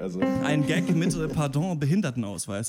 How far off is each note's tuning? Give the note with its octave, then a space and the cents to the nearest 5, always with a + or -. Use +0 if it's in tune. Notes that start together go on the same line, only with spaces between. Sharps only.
C4 +20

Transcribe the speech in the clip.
Also. Ein Gag mit, äh, pardon, Behindertenausweis.